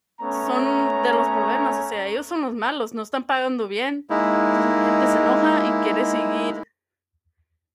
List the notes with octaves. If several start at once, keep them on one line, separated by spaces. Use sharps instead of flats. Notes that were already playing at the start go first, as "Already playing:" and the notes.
A3 B3 C#4 C#5 A#5
G#3 A#3 D#4 E4